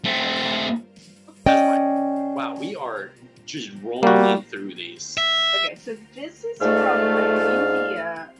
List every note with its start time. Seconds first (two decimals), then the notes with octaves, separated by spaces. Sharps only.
0.05 A3 C4
1.46 C#4 D5 D#5 G5
4.03 G3 A#3 F#4
5.18 E5
6.61 G#2 A3 F4 D5 F5